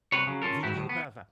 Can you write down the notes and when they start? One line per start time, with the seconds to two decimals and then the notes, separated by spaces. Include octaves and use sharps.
0.12 C2 C3 B4 C#5
0.27 C#3 F#3
0.42 C#4 F4 A4 A#4
0.63 G#2 E4 F#4 G4
0.75 D2 A2
0.89 B3